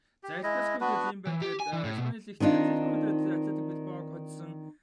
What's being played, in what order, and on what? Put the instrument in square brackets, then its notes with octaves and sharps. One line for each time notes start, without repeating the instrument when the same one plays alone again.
[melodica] G4
G#3 E4 D#5
B3 D4 F#4 B4
[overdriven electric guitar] E3
G4
G#5
E3
A2
B2
[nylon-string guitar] D#3 C4 D4 D#4 F4